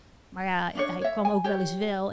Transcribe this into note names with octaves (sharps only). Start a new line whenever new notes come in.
C#4 D4 C#5
C#5 E5
G#5
G4 C#5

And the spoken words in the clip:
Maar ja, hij kwam ook wel eens wel.